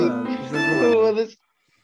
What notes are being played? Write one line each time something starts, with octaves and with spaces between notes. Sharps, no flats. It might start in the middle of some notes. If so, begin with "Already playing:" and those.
Already playing: A3 B3
C4
E4 A5
E4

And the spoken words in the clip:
verdade. Isso é verdade. Foda-se.